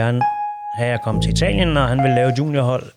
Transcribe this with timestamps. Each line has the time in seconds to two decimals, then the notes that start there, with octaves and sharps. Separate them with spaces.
0.21 G#5
1.13 A1
1.99 F5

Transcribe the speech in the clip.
gerne have, at jeg kom til Italien, og han ville lave juniorhold